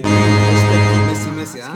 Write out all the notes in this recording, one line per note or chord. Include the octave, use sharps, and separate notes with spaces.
G#2 D#4 C7